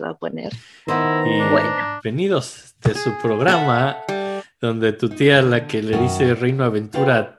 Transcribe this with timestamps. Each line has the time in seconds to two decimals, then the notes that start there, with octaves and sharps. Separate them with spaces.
0.88 D#3 B3 D#4 E4 C5 A#5
1.40 D4
2.95 G#4
3.48 A4 E5 F#5
4.09 G3
5.11 D#4
5.35 D3
5.93 F#2 D#3 C#4 F#4 A#4
6.27 D5
6.94 F4 F#4 B4 C5 D5 G5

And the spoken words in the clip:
va a poner. Y Bueno. bienvenidos de su programa, donde tu tía, la que le dice Reino Aventura a